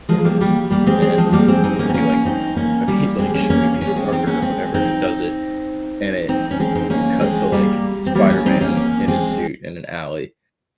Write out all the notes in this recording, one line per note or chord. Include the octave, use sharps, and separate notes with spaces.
F3 G#3
G3 A#3
G3 A#3
G3 A#3
G#3 C4
G#3 C4
F3 G#3
G3 A#3
G#3 C4
C4 D#4
A#3 C#4
C4
A#3 C#4
C4 D#4
A#3 C#4
G3 A#3
G#3 C4
A#3 C#4
A#3 C#4
A#3 C#4
G#3 C4
C4 D#4
A#3 C#4
G#3 C4
C4 D#4
C4 D#4
C#4
G#3 C4
C4 D#4
A#3 C#4
G#3 C4
G3 A#3
C4
G3 A#3
A#3 C#4
C4 D#4
A#3 C#4
A#3 C#4
G#3 C4